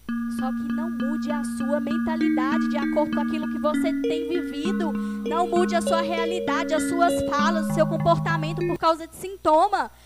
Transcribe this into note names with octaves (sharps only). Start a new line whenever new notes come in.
A#3
A#3
A#3
A#3
A#3
A#3
A#3
D#4
A#3
D#4
A#3
A#3
C#4
A#4
C#4
G#3
G#3
A#4
G#3
C#5
A#4
C#4
C#4
C#5
G#3
D#3
D#3
D#3
F4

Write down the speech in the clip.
Só que não mude a sua mentalidade de acordo com aquilo que você tem vivido. Não mude a sua realidade, as suas falas, o seu comportamento por causa de sintoma.